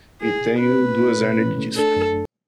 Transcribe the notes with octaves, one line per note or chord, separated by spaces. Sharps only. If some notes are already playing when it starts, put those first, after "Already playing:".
E4 G#4
B2
C#4 B4
A3
E4
B2
C#4
A3
D4 A4
F#2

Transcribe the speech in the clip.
e tenho duas hérnias de disco.